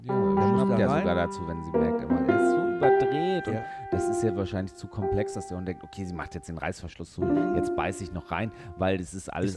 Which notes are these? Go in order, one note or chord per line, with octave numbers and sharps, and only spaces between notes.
G3
G3
A#3
C4
F4
G4
F4
G4
F4
D4
F4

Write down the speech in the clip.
Ja, er der muss da ja rein. sogar dazu, wenn sie merkt, er, macht, er ist so überdreht Ja. und das ist ja wahrscheinlich zu komplex, dass der Hund denkt, okay, sie macht jetzt den Reißverschluss zu, jetzt beiß ich noch rein, weil das ist alles Mhm.